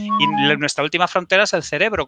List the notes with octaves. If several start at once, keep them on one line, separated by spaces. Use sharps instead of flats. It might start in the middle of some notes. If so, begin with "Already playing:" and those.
Already playing: G#3
C#6
B5
G#5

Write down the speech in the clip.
Y nuestra última frontera es el cerebro.